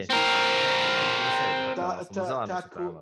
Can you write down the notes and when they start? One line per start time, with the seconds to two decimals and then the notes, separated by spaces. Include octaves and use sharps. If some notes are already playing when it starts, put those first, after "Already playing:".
0.10 C4 A#4